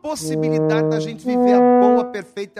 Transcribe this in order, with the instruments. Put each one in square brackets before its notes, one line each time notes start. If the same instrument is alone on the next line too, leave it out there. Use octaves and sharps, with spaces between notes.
[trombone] D#3
B3